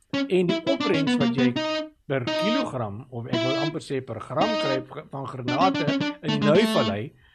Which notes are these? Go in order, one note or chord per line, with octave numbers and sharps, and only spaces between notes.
C#4
E4
E4
D4
C#4
B3
A#3
B3
D#4
D#4
E4
D#4
D4
C#4
D4
C#4
D4
A3
G#3
A3